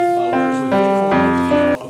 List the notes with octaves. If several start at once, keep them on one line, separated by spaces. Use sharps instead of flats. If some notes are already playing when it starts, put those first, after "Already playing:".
Already playing: F4
C4
G3
F2
D4